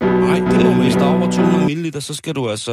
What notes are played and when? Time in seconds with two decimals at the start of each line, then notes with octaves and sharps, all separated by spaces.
0.01 B1 B2 G3 B3
0.46 B1 B2 G3 B3
0.92 B1 B2 G3 B3
1.37 B1 B2 G3 B3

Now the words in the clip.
Nej, det må man hvis ikke. der er over 200 ml, så skal du altså...